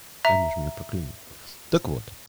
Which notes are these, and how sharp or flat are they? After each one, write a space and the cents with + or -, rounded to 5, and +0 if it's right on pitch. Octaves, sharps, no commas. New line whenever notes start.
E5 +0 A#5 +0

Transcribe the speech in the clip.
Они же меня проклянут. Так вот,